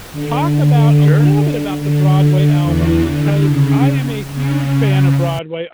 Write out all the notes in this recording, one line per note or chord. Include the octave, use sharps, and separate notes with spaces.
D3
D3
E2 E3
D3
C#3
C#3